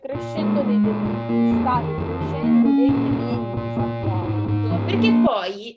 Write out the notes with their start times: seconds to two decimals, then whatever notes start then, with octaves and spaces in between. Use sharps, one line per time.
0.15 A#2
0.37 G#3
0.61 G#3
0.84 A#2
1.05 A#2
1.29 A#3
1.51 F2
1.74 D#3
1.98 F2
2.21 D#3
2.43 A#3
2.65 C#4
2.89 A#2
3.11 A#2
3.34 A#2
3.57 A#2
3.80 A#2
4.03 G#2
4.25 G#2
4.48 G#2
4.71 F3
4.93 A#3